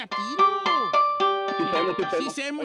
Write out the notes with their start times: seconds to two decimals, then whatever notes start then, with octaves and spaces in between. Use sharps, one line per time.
0.11 D5 C6
0.39 G4 D6
0.66 D5 C6
0.93 D5 D6
1.20 G4
1.48 D5
1.75 A#4 C6
2.02 D5 G5